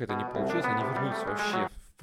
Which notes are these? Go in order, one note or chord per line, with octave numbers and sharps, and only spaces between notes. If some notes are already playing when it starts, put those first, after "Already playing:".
B2
C2
D4
B3
C3
G3
A3
G#3
G#3
F#3